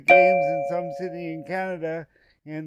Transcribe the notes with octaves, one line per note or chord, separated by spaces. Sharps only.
C#5 F5 D7